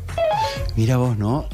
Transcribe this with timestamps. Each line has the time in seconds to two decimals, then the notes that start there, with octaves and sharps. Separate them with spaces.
0.18 E5
0.24 D#5
0.31 G#5
0.37 A5
0.44 C#5